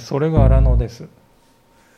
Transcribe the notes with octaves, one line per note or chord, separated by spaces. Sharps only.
A1